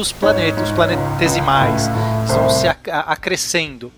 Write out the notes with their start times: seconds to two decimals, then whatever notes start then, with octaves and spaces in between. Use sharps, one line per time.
0.22 G#2 C#5
0.57 G#2
0.91 C#2
1.26 C#2
1.61 A2
1.95 A2
2.29 C2 C5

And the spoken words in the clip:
os planetas, os planetesimais, eles vão se acrescendo,